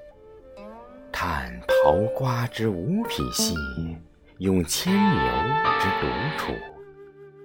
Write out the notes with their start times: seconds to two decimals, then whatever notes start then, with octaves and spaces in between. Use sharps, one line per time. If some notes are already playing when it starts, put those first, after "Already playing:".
1.69 C5
3.05 A#4
3.20 D#6
3.39 A3
3.56 F6
3.77 E2
4.87 A2 A4 A5
5.65 A#3 C#4 D6 D#6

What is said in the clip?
看桃瓜之无匹兮，咏牵牛之独处。